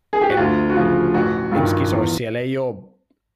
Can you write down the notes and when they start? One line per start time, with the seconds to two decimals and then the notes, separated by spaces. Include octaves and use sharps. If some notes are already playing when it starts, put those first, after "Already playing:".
0.13 G#4
0.21 G4
0.30 F#4
0.37 D2 F4
0.70 F#4
0.76 C#3 F3 F4
1.14 A1 F#4
1.52 G2 D#3 F4
1.90 E2